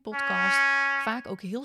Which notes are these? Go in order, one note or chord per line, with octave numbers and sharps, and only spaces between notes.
C#4